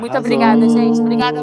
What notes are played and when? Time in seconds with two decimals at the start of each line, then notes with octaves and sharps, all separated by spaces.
0.23 A#3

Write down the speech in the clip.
Muito obrigada, gente. Obrigada,